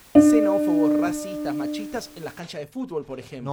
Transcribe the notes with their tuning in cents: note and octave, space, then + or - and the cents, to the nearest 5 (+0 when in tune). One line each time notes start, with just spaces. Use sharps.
D4 +35